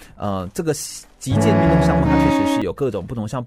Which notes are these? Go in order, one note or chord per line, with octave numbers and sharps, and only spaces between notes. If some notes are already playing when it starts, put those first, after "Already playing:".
G#2 E3 A3 C#4
D2 D3 F3
C#4 D#4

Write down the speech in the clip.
呃这个击剑运动项目它确实是有各种不同项目。